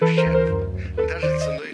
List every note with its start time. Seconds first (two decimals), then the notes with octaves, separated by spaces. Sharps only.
0.01 E3 A4 B4
0.17 A#4 C5
0.26 D2
0.34 A#4 C5
0.49 F#2
0.73 F#2
0.97 D#2 A4 B4
1.22 D#3 C5 D5
1.41 D#5